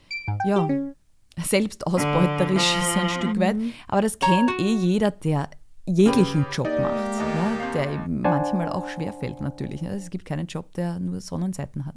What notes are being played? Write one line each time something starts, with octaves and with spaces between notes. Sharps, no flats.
D7
G#2
G5
G4
C#4
D3
F3
C#5 A#5
F#4
C#3 G4 B4 G#5
A#3 D#4 G4 D5
D#2 D#5
C4 F5
D4 C5 D5 F#5 G#5 A5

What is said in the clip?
ja, selbstausbeuterisches ein Stück mhm. weit. Aber das kennt eh jeder, der jeglichen Job macht, mhm. ja, der eben manchmal auch schwerfällt natürlich. Es gibt keinen Job, der nur Sonnenseiten hat.